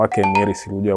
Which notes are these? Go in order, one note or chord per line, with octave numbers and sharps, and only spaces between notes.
F#5
A5
A#5